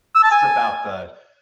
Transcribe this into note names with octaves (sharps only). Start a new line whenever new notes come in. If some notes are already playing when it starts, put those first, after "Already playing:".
E6
A5
G#5